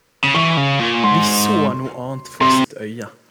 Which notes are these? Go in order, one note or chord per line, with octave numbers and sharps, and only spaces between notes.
C#3
E3 C#6
C#3
A#2
G#2 C6
C3 C6